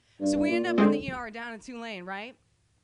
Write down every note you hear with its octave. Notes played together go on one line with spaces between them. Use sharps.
G2
G2
A#2
A#2
D3 G#3 C4